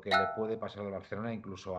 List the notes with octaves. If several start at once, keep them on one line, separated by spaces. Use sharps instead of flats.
E5 F5 G5 A5 E6 F#6